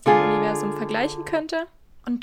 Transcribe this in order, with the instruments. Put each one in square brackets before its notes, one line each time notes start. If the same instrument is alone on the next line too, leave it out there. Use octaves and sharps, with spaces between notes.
[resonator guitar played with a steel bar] D3 F4 G#4